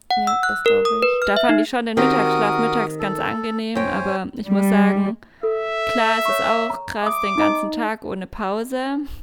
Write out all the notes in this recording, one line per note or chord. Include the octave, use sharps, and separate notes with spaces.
F#5
E6
F#6
A#4
D#6
B4
F6
E5
D#4
D#3 C4 F#4 G4 A#4 D#6
A4
F#2 C5 C#5 G5 G#5
G3
A4 E5
C#5 C#6
A#5
E5 D6 D#6
D#4 D#5 A#5